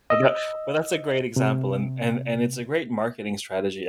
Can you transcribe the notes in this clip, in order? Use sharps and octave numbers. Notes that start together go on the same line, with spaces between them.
D#5 E6
C3